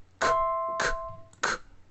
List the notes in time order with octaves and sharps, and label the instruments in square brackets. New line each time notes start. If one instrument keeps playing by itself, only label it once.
[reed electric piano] E5 C6